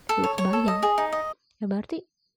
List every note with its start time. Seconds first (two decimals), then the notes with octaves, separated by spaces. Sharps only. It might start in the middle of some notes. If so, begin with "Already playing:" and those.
0.09 A4
0.24 C#5
0.38 C#5
0.53 A4
0.68 D#5
0.83 G#4
0.98 D#4
1.12 D#5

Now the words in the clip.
lu kebayang ya berarti